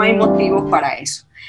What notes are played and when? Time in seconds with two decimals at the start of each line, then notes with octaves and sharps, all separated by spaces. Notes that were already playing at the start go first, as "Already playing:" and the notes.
Already playing: G3
0.22 F2 E3 A3 D4 F4
0.54 D3 G3